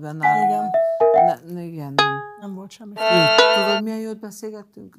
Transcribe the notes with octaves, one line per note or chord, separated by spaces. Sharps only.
F#5 G#5 B6
F#5
E5
A#4 E5 G#5
E5 F#5 G5
G#4
A3 F6
B4